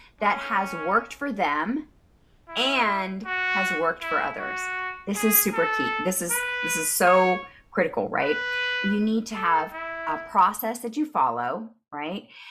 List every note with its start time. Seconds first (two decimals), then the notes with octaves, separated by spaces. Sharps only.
0.21 C#4
2.49 E4
3.26 F#4
4.02 E4
4.39 F#4
5.16 G#4
5.53 A4
6.30 B4
7.06 C#5
8.20 B4
9.34 A4
9.72 E4